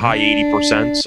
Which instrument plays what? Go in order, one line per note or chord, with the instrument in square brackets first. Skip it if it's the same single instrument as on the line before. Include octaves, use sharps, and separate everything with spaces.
[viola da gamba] D4